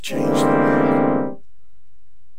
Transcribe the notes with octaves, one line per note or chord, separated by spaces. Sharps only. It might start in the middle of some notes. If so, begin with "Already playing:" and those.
E2 D3 G3 G#3 A#3 C4